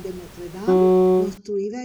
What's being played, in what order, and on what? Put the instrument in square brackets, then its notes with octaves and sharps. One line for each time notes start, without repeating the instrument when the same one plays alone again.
[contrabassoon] F#3